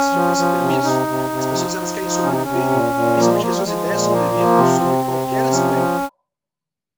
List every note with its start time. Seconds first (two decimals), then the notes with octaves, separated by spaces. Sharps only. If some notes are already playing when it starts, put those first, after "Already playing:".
Already playing: C#4
0.13 F3
0.37 F3
0.60 C3
0.83 C3 D#4
1.07 C3
1.30 C3
1.53 F3
1.77 F3
2.00 F3
2.23 C3 C#4
2.33 D#4
2.43 C3 C#4
2.71 A#2
2.94 A#2
3.17 F3 A#3
3.24 G3
3.29 G#3
3.41 F3 A#3
3.52 G3
3.58 A#3
3.64 F3 G#3
3.87 A#2
4.10 F3 A#3
4.34 F3
4.57 C3 C4
4.81 C3
5.04 C3
5.28 C3
5.51 F3 C#4
5.74 F3